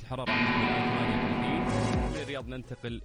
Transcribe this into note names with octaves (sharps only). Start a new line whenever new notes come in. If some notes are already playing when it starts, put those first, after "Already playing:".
D#2 B2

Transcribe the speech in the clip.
الحرارة عندكم الآن 38 من الرياض ننتقل